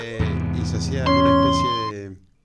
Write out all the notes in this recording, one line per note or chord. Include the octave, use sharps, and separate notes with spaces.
E2 G#2 C3
C#4 C6